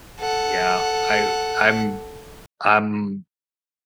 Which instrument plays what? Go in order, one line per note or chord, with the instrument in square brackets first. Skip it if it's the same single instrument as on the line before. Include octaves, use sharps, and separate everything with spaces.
[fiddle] A4 F#5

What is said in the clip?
Yeah, I I'm I'm